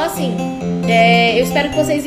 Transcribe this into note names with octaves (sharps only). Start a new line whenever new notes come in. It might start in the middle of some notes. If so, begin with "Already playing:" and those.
Already playing: G4
F3
C4
F2
F2 C5
A#4
C5
F3
C6
F2
C6
C4
C3 A#5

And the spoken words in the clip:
assim, é, eu espero que vocês